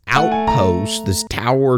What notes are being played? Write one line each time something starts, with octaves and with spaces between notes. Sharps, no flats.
A3 F#5
G#5
A#5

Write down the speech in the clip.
outpost, this Tower